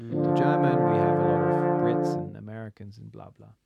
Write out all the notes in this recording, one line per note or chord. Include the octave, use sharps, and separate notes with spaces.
D3 F3